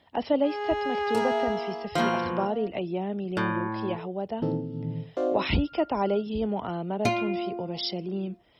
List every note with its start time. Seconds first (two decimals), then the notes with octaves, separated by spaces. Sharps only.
0.47 G#4
1.15 A#3 E4
1.95 B2 F3 A#3 F5
3.37 A2
4.42 A#2 D#3 E3 C4 D#4 A4
5.17 C4 D#4 F#4 C5 D5 F5
5.48 F6
7.05 F4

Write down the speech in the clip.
أفليست مكتوبة في سفر أخبار الأيام لملوك يهوذا؟ وحيكت عليه مؤامرة في أورشليم